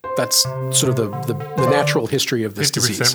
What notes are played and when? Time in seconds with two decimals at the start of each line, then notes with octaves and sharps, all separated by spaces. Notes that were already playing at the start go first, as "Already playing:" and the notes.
0.04 C5
0.45 C3
0.85 C3
1.13 D3
1.40 D3
1.58 E3 C5
1.67 D3 D5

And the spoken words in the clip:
That's sort of the, the, the natural history of this 50% disease.